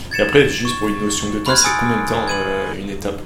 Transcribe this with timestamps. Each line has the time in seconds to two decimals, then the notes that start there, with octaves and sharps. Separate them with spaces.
0.11 G#6 A6 C#7 E7
0.65 C#6
1.46 B5 C6 F6 F#6 G#6
1.64 G#5 D#6 E6 A6 C#7 D7
2.27 G#6 D#7 F#7